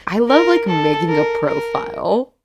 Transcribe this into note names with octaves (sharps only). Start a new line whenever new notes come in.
A#4
A4
A#4
A#4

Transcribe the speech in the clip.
I love like making a profile.